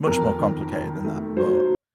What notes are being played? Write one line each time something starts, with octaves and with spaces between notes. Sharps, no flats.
F2 A#4
D#3
D#3
A3
F#3 C5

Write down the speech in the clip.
much more complicated than that, but